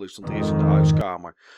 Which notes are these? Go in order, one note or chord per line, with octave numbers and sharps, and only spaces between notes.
F2 G#2 D#3